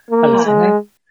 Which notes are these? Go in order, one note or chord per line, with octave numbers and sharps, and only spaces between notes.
A#3
G#3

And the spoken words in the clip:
あれですよね。